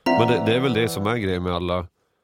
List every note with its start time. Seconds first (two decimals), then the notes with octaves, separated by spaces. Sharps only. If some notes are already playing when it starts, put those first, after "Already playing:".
0.06 E3 C4 F4 C5 D5 E5 F#5 A#5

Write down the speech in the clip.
Men det, det är väl det som är grejen med alla,